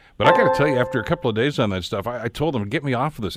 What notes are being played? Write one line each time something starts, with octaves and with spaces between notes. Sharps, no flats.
C5 A5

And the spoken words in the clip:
But I got to tell you, after a couple of days on that stuff, I, I, told them get me off of this.